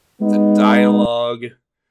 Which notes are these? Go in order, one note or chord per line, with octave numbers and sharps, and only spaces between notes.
G#3 B3 D#4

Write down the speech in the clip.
the dialogue